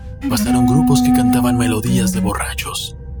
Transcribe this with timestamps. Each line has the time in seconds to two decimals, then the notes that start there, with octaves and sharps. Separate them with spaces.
0.22 C#4
0.30 B3
0.38 G#3
0.46 B3
1.86 F#3
2.13 F#3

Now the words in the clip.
Pasaron grupos que cantaban melodías de borrachos.